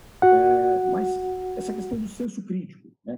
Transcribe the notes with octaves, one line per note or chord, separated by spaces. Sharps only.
F#4 F#5